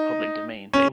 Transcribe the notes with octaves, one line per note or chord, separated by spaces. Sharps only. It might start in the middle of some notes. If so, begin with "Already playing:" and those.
Already playing: D#4
C#4